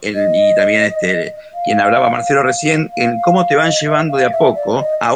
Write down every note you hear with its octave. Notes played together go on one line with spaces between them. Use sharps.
D#5
F5
F5
F5
F5
D#5
E5
F5
E5
D5
D#5